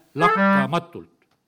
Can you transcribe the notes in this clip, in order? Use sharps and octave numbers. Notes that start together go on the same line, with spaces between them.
G#4
A4
G3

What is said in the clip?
lakkamatult